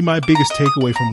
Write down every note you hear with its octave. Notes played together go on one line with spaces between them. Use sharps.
D6
A#5
D#5
D#6
D5
A#5